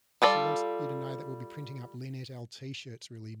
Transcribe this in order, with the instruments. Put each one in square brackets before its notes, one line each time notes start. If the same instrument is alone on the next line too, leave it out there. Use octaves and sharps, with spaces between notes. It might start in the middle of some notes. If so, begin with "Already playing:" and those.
[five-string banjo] G3 F4 A4 D5